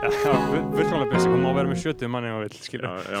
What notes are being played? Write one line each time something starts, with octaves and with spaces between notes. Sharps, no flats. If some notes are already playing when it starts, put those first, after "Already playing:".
Already playing: G#4
D#2 C#3 G#3 B3 F#4
G#4
F2 F3 A#3 F4 F#4